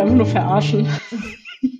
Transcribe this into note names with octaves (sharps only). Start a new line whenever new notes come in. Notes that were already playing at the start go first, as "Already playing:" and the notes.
Already playing: D#3 G#3 D4 G#4 D5
F#2
G#2
A#2
B2
D3